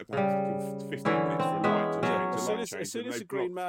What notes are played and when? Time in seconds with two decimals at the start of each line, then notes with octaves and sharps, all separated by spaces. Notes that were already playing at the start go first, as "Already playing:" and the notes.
0.13 C#3 G3
1.05 D3 E3 C#4 E4
1.40 C4
1.64 G#3 B3 C#4 E5
2.03 F#3 C#4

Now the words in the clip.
about fucking fifteen minutes for a light to yeah. change. As soon as, as soon as they the green blocked.